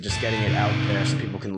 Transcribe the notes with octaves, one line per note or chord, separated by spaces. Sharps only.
A#2 A5
C3 D#3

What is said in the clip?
just getting it out there so people can